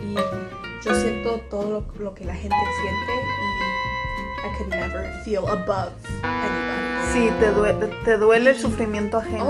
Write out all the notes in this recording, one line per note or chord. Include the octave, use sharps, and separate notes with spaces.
F#3 C#5 D6
G#3 F4 B4
D5 G#5 B5
A#4 B4
F4 E5
E3 B3
F3